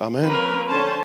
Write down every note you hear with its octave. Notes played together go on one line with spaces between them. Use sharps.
F3 A#3 C4 C#4 A#4 B4
D3 C#4 C5 A5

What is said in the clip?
Amen.